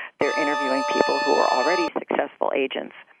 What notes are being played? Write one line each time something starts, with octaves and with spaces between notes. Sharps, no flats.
D5 A5 D#6